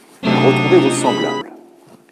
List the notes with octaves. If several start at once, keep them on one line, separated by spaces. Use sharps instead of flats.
C3 F#3 A3 C4 D4 D#4
G#4 B5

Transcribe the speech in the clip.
à retrouver vos semblables.